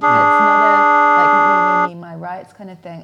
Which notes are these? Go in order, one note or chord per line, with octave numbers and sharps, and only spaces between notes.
D4 G#4